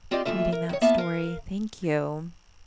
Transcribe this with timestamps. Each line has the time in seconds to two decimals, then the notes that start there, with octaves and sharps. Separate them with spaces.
0.11 C4 F4 G4 D5 D#5 F5
0.25 D#2 D#3 E3 A3 F4 E5
0.52 A#4
0.69 D#3 C#5
0.81 A#3 B3 E4 E5 F5 A5
0.98 A#4 F5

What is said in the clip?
reading that story. Thank you.